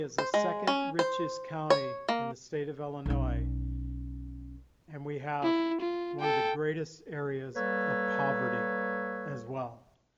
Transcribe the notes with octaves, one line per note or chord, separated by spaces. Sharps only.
C5
G#3
C#4
C5
C#5
A#3
B1 C#4
E4
F4
A4 G5
G3 A#3 A4 B4 C#5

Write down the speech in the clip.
is the second richest county in the state of Illinois, and we have one of the greatest areas of poverty as well.